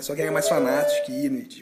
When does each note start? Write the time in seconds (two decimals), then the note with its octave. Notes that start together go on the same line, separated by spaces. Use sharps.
0.20 G#4
0.32 D5
0.44 E5
0.56 B4
0.68 D5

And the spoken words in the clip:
Só que era mais fanático que ia, né?